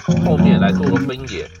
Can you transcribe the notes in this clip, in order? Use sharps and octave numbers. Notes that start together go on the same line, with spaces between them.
F2
F2
F#2
F#2
A#3
C#3